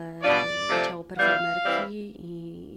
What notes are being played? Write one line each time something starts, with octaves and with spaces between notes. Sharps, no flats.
B2 G3 D4 F4 D5
C3 F3 A3
E3 G3 B3 E4 F5
E3 G3 C4 E4